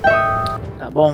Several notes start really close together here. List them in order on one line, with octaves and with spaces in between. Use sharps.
G5 E5 C#5 D#6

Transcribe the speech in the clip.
Tá bom.